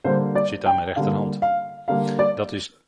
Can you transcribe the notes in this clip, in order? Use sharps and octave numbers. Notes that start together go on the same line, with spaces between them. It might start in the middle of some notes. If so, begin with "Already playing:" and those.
D3 G3 A#3 C5
D5
G5
D3 G3 A#3 F5
F5
D3 G3 A#3 F5
D5